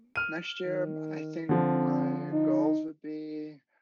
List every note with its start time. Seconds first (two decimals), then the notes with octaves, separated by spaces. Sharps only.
0.16 F6 D#7
0.66 D#3
1.49 D3 F3 C4
2.32 D#4